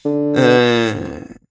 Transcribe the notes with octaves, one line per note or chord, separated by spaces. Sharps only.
D3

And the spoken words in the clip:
Ε,